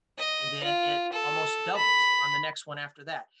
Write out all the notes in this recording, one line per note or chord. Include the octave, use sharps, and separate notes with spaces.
D#5
F4
A4
B5